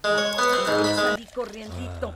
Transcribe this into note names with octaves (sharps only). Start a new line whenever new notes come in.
G#3
C#5
B3
C4
G#2
B5
G#3